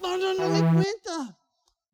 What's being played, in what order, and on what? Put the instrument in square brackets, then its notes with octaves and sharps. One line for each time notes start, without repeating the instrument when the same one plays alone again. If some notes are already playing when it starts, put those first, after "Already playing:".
[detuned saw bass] E3